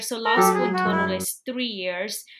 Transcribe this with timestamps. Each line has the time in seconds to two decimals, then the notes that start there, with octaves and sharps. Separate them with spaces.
0.25 A#4
0.36 F#3 G4 A4
0.55 G#4
0.61 F#3
0.74 F#4
0.85 F#2
0.92 E4